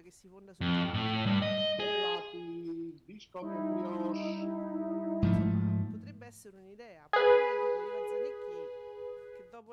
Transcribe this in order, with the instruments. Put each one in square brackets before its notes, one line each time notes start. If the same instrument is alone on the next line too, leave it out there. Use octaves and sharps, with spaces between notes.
[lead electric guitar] F2
A2
G2
D#5
G#4
[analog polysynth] G3 D#4 E4
[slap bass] G#2 F3 A3
[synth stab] G#4 B4